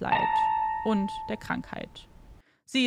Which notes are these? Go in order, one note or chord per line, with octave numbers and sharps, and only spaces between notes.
A5 A#5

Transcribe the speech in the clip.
Leid und der Krankheit. Sie